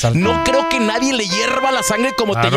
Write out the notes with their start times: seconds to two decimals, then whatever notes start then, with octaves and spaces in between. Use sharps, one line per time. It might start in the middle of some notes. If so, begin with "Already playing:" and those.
0.22 E4
1.30 C5